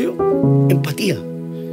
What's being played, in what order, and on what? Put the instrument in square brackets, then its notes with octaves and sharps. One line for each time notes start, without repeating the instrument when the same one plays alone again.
[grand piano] G4
C#4
C#3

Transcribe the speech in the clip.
yo? Empatía.